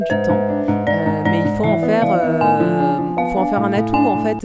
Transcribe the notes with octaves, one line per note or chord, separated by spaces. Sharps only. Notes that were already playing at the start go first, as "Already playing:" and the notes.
Already playing: B4 E5
G#2 C5
G#2
D4
G#2
G#2 D5
G#2
G#2 D5
G#2
E3 E5
B3
E3 F5
B3
A2 G#5
F3
D4
F3
B3 F5
D4
A2
A2
D4 G#5
A2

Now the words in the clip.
du temps. Euh, mais il faut en faire, euh, faut en faire un atout. En fait,